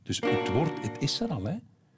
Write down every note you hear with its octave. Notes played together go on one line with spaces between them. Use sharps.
A#3 D4 F#4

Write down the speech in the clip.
Dus het, wordt, het is er al, hè?